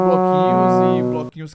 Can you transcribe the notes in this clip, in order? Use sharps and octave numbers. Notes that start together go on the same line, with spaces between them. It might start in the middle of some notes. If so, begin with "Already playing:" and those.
Already playing: F#3
B2